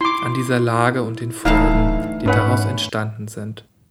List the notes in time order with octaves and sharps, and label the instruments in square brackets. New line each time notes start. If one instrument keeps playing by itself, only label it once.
[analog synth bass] E4 [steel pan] C6 D6
[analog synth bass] D1 [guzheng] D3 E3 A3 [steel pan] D#4 E4 F5
[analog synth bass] G#2 [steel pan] C#4 B4 F#5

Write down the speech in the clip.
an dieser Lage und den Folgen, die daraus entstanden sind.